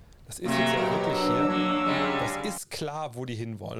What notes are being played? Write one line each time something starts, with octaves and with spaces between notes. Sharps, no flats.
C3 F#3 A3 A#3
B2 F#3 G4 A#4
D4 E6
F#3 A#3
C#3 G3 G#3